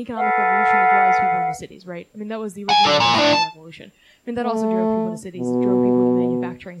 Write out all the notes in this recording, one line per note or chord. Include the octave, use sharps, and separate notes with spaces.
A4 B4 F5 F#5
F#5 G#5
D4 A4
A#2
A2 D4
A5
A3
B2